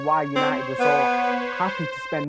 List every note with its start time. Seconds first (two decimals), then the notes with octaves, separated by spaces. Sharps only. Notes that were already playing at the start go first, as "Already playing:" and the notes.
Already playing: C#5
0.35 C4 C5
0.80 B3 B4
1.23 B4
1.68 C5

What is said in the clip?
why United were so happy to spend